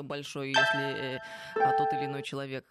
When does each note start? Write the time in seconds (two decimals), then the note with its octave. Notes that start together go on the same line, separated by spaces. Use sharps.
0.54 E5 A5 G6
1.56 A4 G5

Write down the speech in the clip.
большой, если э, тот или иной человек